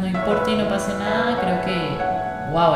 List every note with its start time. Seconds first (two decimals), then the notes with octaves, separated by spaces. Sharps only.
0.14 E2 E5
0.22 C#5
0.30 B4 E5
0.61 E3
1.06 E1 B4 E5
1.38 C#5 F#5
1.54 E1
1.68 B4 E5
1.99 A2 C#5 F#5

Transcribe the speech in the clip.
no importa y no pase nada, creo que, wow,